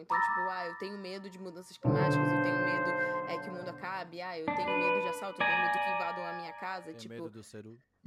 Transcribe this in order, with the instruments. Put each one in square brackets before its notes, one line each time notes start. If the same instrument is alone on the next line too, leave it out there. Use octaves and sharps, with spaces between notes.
[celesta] A#5 B5 D6 E6 A6 A#6
[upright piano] B1 D3 [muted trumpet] C5
[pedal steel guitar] D4
B4
D5 G#5 A#5